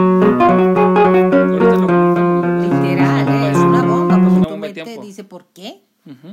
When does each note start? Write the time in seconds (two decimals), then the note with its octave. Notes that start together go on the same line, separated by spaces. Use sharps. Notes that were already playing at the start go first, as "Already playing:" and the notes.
Already playing: F#3
0.22 B2 G#3
0.40 F4
0.49 F#3
0.58 F#4
0.76 F#3 G#4
0.96 G#4
1.04 F#3
1.14 F#4
1.32 F#3 C#4
1.60 F#3 A#3
1.88 F3
2.16 F3
2.43 F3
2.71 C#3
2.99 C#3
3.27 C#3
3.55 F3
3.83 F3
4.10 F#3